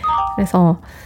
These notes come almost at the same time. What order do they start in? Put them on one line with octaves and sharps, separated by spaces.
D#6 A#5 D6 G5